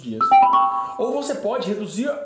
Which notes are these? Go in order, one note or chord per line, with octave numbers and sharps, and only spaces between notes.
E6
G5
B5
C#6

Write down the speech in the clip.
dias. Ou você pode reduzir